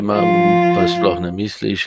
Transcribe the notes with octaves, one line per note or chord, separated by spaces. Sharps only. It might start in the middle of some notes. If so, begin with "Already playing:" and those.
F3 F4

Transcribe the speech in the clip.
imam, pa sploh ne misliš.